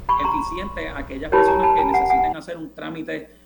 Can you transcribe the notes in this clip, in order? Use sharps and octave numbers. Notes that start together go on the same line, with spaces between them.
B5 C#6
C#6
A#5 C6
E4 G4 A#4 C#5 A5 B5
G#5 A#5
A5 B5
G#5 A#5
F#5 G#5
F#5 G#5